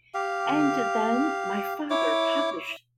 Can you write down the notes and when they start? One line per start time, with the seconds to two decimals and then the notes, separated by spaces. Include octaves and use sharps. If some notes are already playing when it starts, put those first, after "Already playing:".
0.14 G4 F5
1.90 E4 C#5 D6